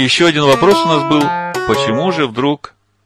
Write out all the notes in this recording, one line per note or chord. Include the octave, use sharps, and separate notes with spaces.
A#3
E4
F3
F#4
C#3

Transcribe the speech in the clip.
еще один вопрос у нас был, почему же вдруг